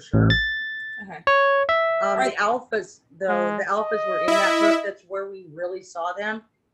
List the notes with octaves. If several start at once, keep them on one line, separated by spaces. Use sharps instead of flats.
A1
A6
C#5
E5
G#3
D#5
E4 E5